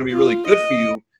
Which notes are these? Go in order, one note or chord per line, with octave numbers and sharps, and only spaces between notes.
F4
D#5